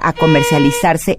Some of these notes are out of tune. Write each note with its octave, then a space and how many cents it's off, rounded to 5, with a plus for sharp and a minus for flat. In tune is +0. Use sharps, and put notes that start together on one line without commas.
A#4 +40